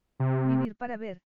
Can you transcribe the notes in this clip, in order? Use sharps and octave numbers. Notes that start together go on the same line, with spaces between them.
C3